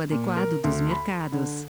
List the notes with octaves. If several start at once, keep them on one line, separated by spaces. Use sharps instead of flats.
A#2
A#4
D2
B5
D3